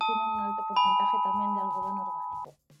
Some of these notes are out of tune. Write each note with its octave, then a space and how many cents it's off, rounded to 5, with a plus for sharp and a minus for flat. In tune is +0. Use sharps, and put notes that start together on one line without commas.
A5 +0 D#6 +30
G#5 +0 B5 +0